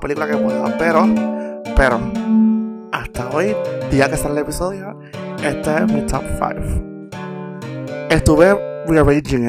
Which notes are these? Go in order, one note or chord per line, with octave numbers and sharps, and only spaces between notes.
A3 C4
A#3 D4
D4 F#4
A#3 D4
G3 A#3
A3 C4
D#4 G4
D4 F#4
A#3 D4
G3 A#3
F#3 A3
D#3 G3
C3 D#3
D3 F#3
C3 D#3
C3
D3
C3 D#3
D3 F#3
D3 F#3
D#3 G3
F#3 A3
G3 A#3
D#3 G3
D3 F#3
C3 D#3
D3
C3
D3